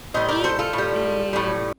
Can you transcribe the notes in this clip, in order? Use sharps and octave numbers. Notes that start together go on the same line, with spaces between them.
A2 G3 C5 D#5
A#4 D5
A4 C5
F4 A4
A2 G3
A2 G3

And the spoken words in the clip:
y eh,